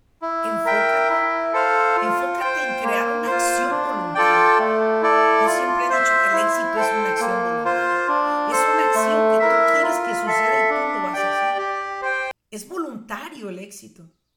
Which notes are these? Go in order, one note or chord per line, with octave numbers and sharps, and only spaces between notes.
E4
A#4 E5 G5
E4
A4 C5 F5
F4
C5 G5
A#3
F4 C5
D4
F4 A4 D5 G5
A3
E4 A4 D5
F4
C5 E5
E4
A4 C5 G5
A#3
F4 C5
D4
A4 C5
A3
E4 A#4 E5
F4
A4 E5
D4
G4 D5 G5
G4
C5 G5